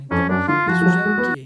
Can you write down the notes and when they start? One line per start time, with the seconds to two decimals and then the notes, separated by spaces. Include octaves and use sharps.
0.11 F2 C#4
0.29 F#2 D4
0.48 D3 F4
0.68 F3 F#4
0.81 F3
0.86 F#3
1.06 G#3
1.18 B3